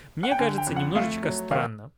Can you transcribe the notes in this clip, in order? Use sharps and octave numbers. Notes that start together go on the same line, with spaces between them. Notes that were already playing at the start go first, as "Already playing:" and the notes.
F#5
G5
D3 G#5
G5
F2
F#5
A3 F5
F#3
D#3 F5